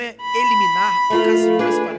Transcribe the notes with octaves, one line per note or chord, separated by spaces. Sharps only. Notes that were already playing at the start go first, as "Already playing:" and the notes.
B5
A3 F4 A#4
D4 G#4 B4